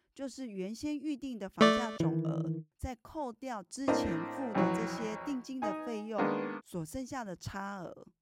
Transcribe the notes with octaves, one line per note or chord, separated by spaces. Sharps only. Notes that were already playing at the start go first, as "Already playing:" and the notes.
A3 D5
D#3 E3
A2 A#3 C4 D4 D#5 A#5
B1 F2 E3 F#3
D#4 G#5
D#3 G#3 A#3 B3 D4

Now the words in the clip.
就是原先预定的房价总额，再扣掉之前付的这些定金的费用，所剩下的差额。